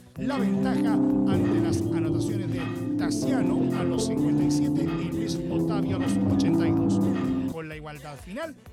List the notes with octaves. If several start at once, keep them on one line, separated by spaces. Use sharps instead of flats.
C3
G3
C3
D4
C3
G3
A#1
A2
A#1
E3
A#1
A2
C3
F3
D4
A3
C3
F3
F1
F2
A3
D3
F1
F2
E2
C3
E2
F3
E2
C3
A1
G2
A1
E3
A1
G2
F2
C3